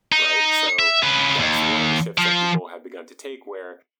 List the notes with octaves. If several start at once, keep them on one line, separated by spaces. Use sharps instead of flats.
D#4
E5
C#3 B4
D#2
F3